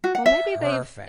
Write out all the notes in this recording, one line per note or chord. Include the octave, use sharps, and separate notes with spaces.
F#4
F#5
E5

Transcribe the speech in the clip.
Well, maybe Perfect.